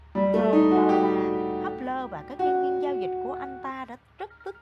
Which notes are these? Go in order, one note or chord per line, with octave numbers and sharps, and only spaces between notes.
G3
A3
D#4
F#4
G4
F#4